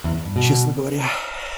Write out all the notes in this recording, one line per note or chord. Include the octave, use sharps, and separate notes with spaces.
E2
E2
G2
B2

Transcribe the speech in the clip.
честно говоря.